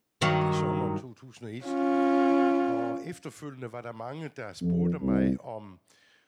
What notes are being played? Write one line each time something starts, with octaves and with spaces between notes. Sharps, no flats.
G2 D#3 F#3
C#4 F4
F2
C2